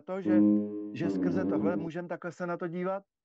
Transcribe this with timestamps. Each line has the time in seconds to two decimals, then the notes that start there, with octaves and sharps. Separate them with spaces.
0.25 G#2
1.03 G2
1.13 F#2
1.22 F2
1.33 G2
1.43 G2
1.52 G#2
1.62 G2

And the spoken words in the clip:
to, že, že skrze tohle můžeme takhle se na to dívat.